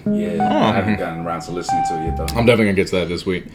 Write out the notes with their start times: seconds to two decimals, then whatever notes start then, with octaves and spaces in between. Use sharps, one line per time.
0.06 G#3
0.40 F#5
1.69 G5
2.07 C#2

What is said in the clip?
Yeah. Oh. I haven't gotten around to listening to it yet, though. I'm definitely gonna get to that this week.